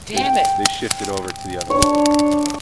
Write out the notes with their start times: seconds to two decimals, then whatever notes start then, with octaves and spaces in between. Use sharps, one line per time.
0.16 G5
1.70 D4 C#5